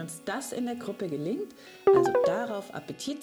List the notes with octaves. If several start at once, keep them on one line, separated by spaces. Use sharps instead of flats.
G4
F4
G5
B4
C#5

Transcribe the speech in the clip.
uns das in der Gruppe gelingt, also darauf Appetit